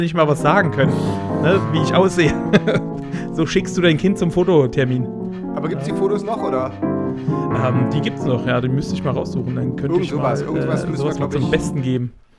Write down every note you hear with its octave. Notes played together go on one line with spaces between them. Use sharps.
E3
G3 C4 D#4
G#2
D#3 F#3 A3 C#4
G2
E3 A3 C4 D#4
A2
E3 G3 C4 F4
F3
A#3 C#4 E4
E3
A3 C#4
C#3
F3 A#3
E2
B2 F#3 A3
A#2
G3 C4 F4 A4
A3
C#4 F#4 A4
A#2
F#3 A3
F#3
A#3 C#4
E3
G3 B3 E4
G3
C4 D#4 G4
G2
D3 G3 C4 E4
C3
D#3 G#3 C#4 F4
A2
F3 A3 C#4
C#3
F#3 A#3 D#4
E2
C#3 F#3 A3
F#2
D#3 G#3 C4 F4
F2
D3 F#3 A3 C4
C#3
E3 G3 C4
G3
B3 D#4 F#4
F3
G#3 C#4
F#2
D3 F3 A3
F3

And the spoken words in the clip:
nicht mal was sagen können, ne? wie ich aussehe. so schickst du dein Kind zum Fototermin. Aber gibt es die Fotos noch, oder? Ähm, die gibt's noch, ja, die müsste ich mal raussuchen. Dann könnte Irgend ich sowas, mal irgend sowas äh, müssen wir, sowas mal zum ich- Besten geben.